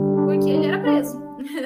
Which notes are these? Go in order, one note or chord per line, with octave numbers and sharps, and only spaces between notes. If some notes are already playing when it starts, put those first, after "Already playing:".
Already playing: D3 G3
D4
D#4
D4